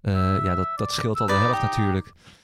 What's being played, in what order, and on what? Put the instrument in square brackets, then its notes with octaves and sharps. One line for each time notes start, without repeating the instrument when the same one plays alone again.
[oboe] E5
D5
E6
[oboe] D#4 [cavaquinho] B4 D5
[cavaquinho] G4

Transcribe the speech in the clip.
ja, dat, dat scheelt al de helft natuurlijk.